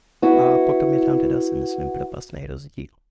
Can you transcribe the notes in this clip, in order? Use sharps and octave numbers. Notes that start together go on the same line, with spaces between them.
B3 E4 F#4